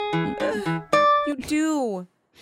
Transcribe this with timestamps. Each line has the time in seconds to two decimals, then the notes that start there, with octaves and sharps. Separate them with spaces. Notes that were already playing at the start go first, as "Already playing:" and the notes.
Already playing: G#4
0.13 E3
0.40 G#2
0.66 E3
0.92 G#2 D5